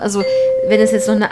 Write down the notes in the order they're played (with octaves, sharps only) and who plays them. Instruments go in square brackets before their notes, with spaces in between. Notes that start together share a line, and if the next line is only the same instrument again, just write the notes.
[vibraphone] C5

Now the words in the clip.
also wenn es jetzt noch eine